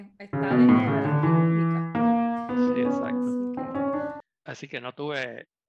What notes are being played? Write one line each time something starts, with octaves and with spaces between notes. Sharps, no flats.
C#3
B2
A2
C#3
D3
E3
A#3
B3
B3
C#4
B3
C4
C#4
D4